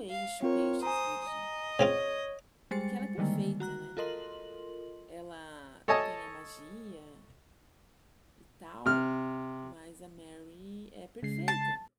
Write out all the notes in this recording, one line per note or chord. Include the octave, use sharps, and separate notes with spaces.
F5
C4 F4 A#4 C#5
C5 G#5 A#5 D#6
D#5
C#3 C4 F4 C#5
G3 G#3 C5 A6 C#7
D3 D#3 G3 G#3 A#3
F#4 A#5 F#6
F4 A4 A#4 D#5 C6 F#7
A4 C#5 D#5 G#5 A5 D#6
C3 F6
C#3 G#3 C7
A5